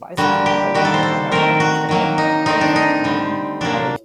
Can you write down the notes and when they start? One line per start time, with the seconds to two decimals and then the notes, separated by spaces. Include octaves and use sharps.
0.17 D3 G3 A#3 F#4
0.46 G4
0.74 D#3 G3 A#3 F#4
0.85 A4
0.94 C5
1.03 A4
1.31 D#3 F#3 A3 C4 A#4
1.60 F#4
1.89 D#3 F#3 A#3
2.18 D#4
2.46 D#3 A3 C4 D#4
2.61 D4
2.76 D#4
3.04 D3 G3 C4
3.61 C3 F#3 A#3 D4